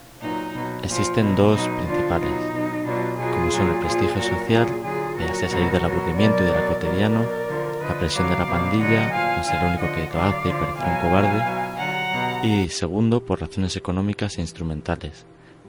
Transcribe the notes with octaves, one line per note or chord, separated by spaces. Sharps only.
A#2 F#3 D#4
B2 F#3
A#2 F3
B2 F#3
B2 F#3 D#4
D3 F3 D4 F4
B2 F#3 D#4
B2 F#3
B2 F#3 D4 F4
B2 F#3 F4 G#4
A#2 F#3
A#2 F3 F4 G#4
A#2 F#3 F#4 A#4
A#2 F#3 F4 G#4
D3 F#3 F4 G#4
A#2 F#3 F#4 A#4
B2 F#3
B2 F#3
B2 F#3 A#4 D5
B2 F#3
B2 F#3 A#4 D5
B2 F#3
D3 F3
D3 F3 B4 D#5
D3 F#3 D5 F5
B2 F#3
D3 F#3 D#5 F#5
A#2 F3 F5 G#5
D3 F3 F5 G#5
D3 F3 D#5 F#5
D3 F#3 D5 F5
D3 F3
B2 F#3 F5 G#5
B2 F#3
B2 F#3
D3 F#3 F#5 A#5
B2 F#3